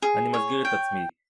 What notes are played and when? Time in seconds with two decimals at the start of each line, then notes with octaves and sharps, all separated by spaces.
0.02 G#4
0.34 C#5
0.65 G5